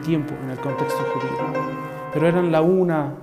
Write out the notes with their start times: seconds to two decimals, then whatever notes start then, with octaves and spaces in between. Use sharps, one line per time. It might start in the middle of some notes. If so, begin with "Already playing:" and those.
Already playing: C2 C3 D#3
0.58 A#4
0.69 C5
0.78 A#4
0.90 C5
1.00 A#4
1.10 C5
1.20 A#4
1.38 D2 C3 D#3 C5
1.55 C5
2.13 C5
2.20 A#4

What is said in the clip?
tiempo en el contexto judío. Pero eran la una